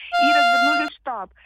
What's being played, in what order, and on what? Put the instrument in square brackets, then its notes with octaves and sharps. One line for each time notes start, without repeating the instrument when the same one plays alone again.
[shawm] F5